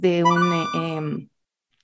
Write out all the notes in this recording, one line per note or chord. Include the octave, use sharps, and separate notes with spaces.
B5
D6
F#6
D6